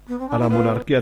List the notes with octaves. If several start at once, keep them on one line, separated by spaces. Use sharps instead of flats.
B3
C4
D4
E4
B3 F4